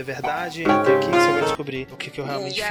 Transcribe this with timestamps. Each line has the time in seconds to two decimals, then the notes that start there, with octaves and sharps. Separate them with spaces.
0.23 F#5 G5 B5
0.65 G#2 C#4 F#4 G5
0.86 C#3 C4 G4
1.13 F4 F5
1.40 D#3 A4